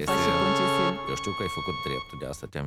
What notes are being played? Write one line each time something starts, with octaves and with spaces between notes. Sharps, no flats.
C#3 A4 C#5 C#6 F6
C#6